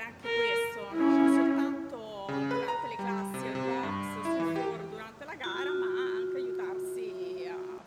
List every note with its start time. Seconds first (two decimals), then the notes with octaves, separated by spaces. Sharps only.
0.24 A#4
0.92 C#4 E4
2.28 C#3
2.51 B4
2.68 A#5
2.99 G3
3.34 C3
3.55 C3
3.83 G2
4.25 E4
4.40 E3
4.56 G4
5.44 F4 F#4